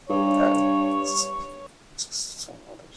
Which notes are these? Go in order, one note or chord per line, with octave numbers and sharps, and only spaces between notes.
G2 C#5